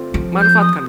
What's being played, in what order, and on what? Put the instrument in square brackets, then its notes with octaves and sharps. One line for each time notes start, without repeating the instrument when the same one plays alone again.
[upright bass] F3
[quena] G6
D#6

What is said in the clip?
Manfaatkan